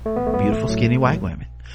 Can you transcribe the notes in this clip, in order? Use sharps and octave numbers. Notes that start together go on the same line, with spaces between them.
A3
A1 B3
A3
A2 F#3 B3
A1 A3
A2 F#3
B1
A2 F#3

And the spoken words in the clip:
beautiful skinny white women.